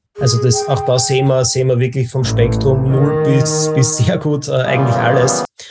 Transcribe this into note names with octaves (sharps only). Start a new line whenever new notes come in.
G#4
G5
A1
D#3
A#2 C#3 E3 F3 G3 B3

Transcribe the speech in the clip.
Also das, auch da sehen wir, sehen wir wirklich vom Spektrum null bis, bis sehr gut äh, eigentlich alles.